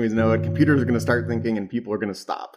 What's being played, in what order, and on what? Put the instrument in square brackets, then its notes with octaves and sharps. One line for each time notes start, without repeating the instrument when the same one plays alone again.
[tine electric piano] G2 A#2 D#3 A#3 F4 C#5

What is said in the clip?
We know it. Computers are going to start thinking and people are going to stop.